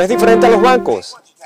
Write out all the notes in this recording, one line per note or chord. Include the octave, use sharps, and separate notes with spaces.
G3 F4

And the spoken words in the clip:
es diferente a los bancos.